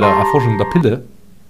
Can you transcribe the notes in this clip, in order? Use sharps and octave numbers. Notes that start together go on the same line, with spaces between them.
G4 A5 A#5 C6 C#6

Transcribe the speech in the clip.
der Erforschung der Pille